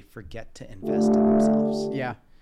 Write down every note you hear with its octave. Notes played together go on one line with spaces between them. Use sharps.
D3 A3 F4 G4